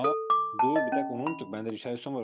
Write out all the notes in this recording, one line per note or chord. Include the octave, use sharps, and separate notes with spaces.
A4
D6
A5
D#5
C#4
B5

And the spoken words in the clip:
Aa, dur bir dakika onu unuttuk. Bende Richarlison var.